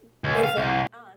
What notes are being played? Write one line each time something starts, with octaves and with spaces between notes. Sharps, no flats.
C#2
F5
C2